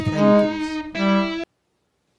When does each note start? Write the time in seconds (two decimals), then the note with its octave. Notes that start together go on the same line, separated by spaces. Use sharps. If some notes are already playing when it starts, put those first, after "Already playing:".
Already playing: D#4
0.14 G#3
0.95 G3 E4